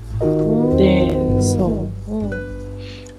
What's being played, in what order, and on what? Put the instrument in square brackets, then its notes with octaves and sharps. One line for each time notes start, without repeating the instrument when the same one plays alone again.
[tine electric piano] D#3 D#4 F4 F#4 A#4 D#5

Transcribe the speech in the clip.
うん。でうんそううん。